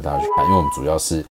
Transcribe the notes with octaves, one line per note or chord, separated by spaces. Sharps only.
G#5
G#4
B5